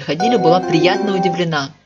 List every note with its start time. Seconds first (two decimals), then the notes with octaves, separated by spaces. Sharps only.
0.20 B2 C4 F#4 C5 F#5
0.63 F4 G5
0.94 G3 G5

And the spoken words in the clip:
ходили, была приятно удивлена.